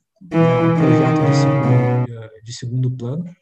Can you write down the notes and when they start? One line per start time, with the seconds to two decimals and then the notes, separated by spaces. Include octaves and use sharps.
0.33 E3
0.77 D#3
1.21 C#3
1.64 B2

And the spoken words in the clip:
né, um projeto de segundo, eh, de segundo plano.